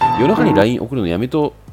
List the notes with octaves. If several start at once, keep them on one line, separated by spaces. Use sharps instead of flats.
E1 A5
D#3